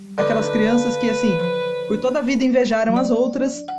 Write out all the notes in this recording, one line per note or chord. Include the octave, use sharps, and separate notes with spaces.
D3 D4 D#4 B4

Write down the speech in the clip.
Aquelas crianças que, assim, por toda a vida invejaram as outras